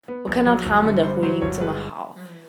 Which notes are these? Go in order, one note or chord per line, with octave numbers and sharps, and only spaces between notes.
B3
A#1
F#3
G1
D3
G2 C5
F#3 C5
G1 C#5
G#3 B4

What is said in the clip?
我看到他们的婚姻这么好，嗯